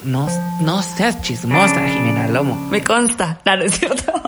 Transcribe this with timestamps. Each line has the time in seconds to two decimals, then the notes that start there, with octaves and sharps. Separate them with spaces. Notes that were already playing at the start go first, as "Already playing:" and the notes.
0.27 F3
1.51 C#3 D4